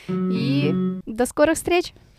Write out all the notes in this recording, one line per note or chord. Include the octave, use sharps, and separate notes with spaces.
F#3
C#3
F#3